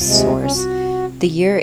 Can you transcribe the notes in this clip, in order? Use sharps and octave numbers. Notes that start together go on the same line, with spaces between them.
D#2 C3 G#3
C#4
F#4